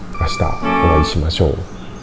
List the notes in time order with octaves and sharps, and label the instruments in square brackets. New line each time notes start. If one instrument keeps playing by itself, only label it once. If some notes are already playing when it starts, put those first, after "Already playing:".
[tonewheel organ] D6
[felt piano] F#2 A#3 [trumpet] C#4 [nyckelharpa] A4 E5